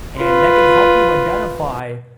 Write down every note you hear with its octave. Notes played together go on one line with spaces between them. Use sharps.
F4 B4